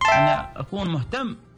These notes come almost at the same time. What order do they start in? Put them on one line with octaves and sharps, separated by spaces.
C6 A5 E5 G5